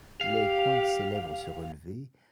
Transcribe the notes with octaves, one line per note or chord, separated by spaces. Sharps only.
G4 F5